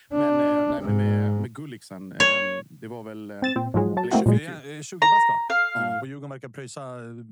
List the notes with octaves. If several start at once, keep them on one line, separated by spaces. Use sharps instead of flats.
D4
G#2
C#5
C4 A6 E7
A#2 C4
G#2 F3 F#3 G#3
F#3 A5
A3 A#3 C4 E4 F#4
A#2 F#3 G#3
A#5
F5